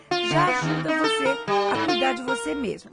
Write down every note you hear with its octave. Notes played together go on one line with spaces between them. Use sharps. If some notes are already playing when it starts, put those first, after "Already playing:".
F4
D3
B3
D#2
D#4
A4
A#4
G3
G#2
F4
A#4